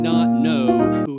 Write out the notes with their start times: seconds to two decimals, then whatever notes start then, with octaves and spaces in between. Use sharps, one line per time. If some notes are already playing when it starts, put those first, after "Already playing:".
Already playing: A#2 A#3 F4
0.12 A#2 A#3
0.68 F4
0.79 A#2 G3 A#3 D#4